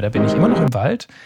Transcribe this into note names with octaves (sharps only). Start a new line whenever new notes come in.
C3 D#3 G#3 D#4
C3 D#3 G#3 D#4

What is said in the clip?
Da bin ich immer noch im Wald,